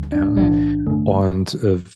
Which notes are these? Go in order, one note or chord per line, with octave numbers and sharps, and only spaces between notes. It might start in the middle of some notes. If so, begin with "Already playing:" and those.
Already playing: D2 D3 G3
D4
B1 A2 E3 D4
G2 D3 A3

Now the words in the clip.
Ja. Hm. Und äh,